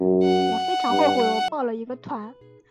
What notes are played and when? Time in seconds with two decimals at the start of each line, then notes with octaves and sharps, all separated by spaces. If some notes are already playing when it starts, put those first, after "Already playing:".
Already playing: F#2
0.23 F#5
0.90 G2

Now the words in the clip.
我非常后悔我报了一个团，